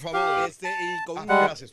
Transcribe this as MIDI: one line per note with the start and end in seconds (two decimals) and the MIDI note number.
0.13 0.45 67
0.13 0.45 77
0.64 1.04 81
1.29 1.46 55
1.29 1.46 56
1.29 1.46 78